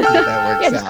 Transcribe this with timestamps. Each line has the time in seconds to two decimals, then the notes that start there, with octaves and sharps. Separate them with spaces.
0.03 A4 G5 F6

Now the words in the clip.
that works. yeah, just out.